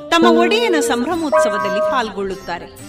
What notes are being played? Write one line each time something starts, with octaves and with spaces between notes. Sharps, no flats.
A#3 A#4 F#6
D#5 B5 C#6 D#6 G6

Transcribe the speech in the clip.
ತಮ್ಮ ಒಡೆಯನ ಸಂಭ್ರಮೋತ್ಸವದಲ್ಲಿ ಪಾಲ್ಗೊಳ್ಳುತ್ತಾರೆ.